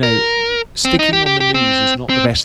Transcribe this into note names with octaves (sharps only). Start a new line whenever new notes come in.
A#4
C4
D#4
G4
G4
G4
C4
C4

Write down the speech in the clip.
know, sticking on the news is not the best